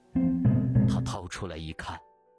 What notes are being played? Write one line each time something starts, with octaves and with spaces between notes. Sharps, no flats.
F3 C4
B2 G#3 C4
B2 G#3 C4